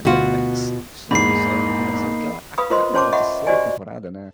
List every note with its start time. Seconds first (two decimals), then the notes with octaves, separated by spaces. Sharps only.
0.05 D2 B2 F4 F#4
1.11 E2 G#2 A#3 D#4 B5 C7
2.58 B4 F5 B5 D#6
2.70 F4 A#4 C5 D#5 B5 C6
2.94 C#4 C5 C#5 A5 C6 D6
3.13 D#5 E5 F#5 B5 C#6
3.47 F#4 G4 C5 D5 D#5 G#5